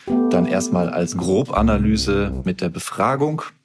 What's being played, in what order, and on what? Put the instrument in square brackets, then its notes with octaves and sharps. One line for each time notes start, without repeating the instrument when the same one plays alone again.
[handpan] A3 B3 G4
[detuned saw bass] C2